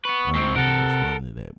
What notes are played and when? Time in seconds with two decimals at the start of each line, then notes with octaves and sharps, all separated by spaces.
0.05 B3 B4 C#6
0.35 G#2 C4
0.56 C3 A4 A#4 F#5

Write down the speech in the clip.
I'm not even responding to that.